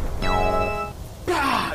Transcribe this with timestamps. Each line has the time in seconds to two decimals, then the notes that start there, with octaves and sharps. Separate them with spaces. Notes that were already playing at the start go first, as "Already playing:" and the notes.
0.22 F#2 G#3 E5 E6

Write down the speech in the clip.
Pá!